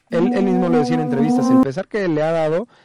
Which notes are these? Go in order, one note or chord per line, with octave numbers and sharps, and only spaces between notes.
A#3
B3
A#3
B3
C4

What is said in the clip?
él, él mismo lo decía en entrevistas, el pesar que le ha dado